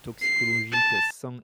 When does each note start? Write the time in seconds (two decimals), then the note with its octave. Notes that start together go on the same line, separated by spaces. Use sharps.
0.22 C7
0.72 A5